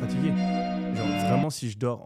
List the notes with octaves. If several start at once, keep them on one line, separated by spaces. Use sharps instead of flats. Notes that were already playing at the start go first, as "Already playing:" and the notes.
Already playing: F#3 B3 D#4
F5
D3 F#3 A3 D4 F5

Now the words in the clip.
fatigué. Genre, vraiment, si je dors.